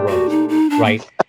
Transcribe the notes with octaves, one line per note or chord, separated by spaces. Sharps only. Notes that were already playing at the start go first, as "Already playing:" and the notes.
Already playing: A#2 A3 D4 G4
F#4
D#4
D#4
D4
A#3